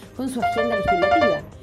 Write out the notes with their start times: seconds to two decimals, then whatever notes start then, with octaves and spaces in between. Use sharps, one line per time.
0.42 F5
0.58 D5
0.72 D5
0.88 F5
1.02 D5
1.11 F5
1.21 D5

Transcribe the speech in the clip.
con su agenda legislativa,